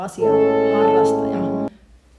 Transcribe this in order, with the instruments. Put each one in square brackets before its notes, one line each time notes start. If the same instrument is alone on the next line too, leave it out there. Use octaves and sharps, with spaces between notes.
[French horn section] A2 G#3 C#4 A4